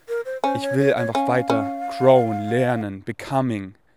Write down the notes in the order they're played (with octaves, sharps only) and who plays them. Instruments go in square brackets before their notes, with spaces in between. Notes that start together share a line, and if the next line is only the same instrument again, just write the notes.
[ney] A#4
C5
[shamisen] C#4 [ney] C5
[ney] C#5
C#5
C#5
[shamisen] C#4 [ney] F5
[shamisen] C#4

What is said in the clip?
ich will einfach weiter growen, lernen, becoming,